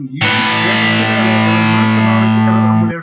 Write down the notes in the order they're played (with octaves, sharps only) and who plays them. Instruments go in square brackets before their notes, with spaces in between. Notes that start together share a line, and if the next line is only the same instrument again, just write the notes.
[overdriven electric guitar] A2 B4